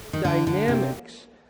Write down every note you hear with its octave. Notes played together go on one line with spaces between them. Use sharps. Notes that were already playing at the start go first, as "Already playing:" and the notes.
D#3
D3
D3
C3